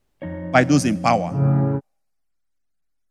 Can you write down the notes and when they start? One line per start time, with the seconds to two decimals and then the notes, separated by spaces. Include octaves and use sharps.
0.22 F2 D#4 C#5
1.28 A2 C#3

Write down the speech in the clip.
by those in power.